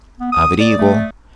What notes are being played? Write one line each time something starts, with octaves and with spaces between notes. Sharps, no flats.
B3
D#6
D5
A3